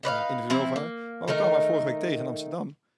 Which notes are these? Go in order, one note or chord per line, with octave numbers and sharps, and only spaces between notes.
D#4 B4 C#5 F5
F3 C4 E4
A#3
D#3 A3 D#4 A#4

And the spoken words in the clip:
individueel over haar. Maar we kwamen haar vorige week tegen in Amsterdam.